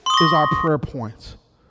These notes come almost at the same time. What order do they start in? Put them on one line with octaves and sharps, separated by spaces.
C6 D#6 C#6 A#6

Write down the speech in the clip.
is our prayer points?